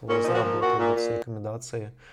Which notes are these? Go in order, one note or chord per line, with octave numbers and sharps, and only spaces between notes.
A#2 C#4
D#4
F3
F#4
A#2
A#2 F#4
A#2
A#2